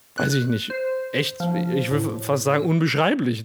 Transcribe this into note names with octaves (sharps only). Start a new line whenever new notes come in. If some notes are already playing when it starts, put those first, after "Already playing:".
F#6
C5
F3
A2